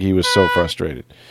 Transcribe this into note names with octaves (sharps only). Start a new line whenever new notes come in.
B4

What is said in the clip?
He was so frustrated.